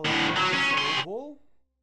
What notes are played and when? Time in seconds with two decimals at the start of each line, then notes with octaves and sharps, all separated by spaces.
0.05 A2 D3
0.37 F#3
0.54 C#4
0.78 G3 C6